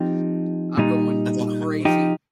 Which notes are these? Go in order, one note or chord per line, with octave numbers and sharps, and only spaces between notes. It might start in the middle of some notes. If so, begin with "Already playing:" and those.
Already playing: F3 C4 D#4 G4
A#2 G3 D#4
F3 D#4 G4